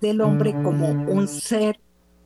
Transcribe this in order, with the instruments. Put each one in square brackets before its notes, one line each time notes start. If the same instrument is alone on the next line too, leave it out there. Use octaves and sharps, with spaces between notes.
[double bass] D3
D3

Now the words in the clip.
del hombre como un ser